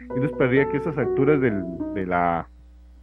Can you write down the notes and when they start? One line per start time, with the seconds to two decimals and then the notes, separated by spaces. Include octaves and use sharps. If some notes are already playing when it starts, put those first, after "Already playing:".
Already playing: B3
0.10 B2 B4
0.33 B4
0.56 F#2 A4
1.02 F#2 F#4
1.49 F#2 E4
1.80 D#4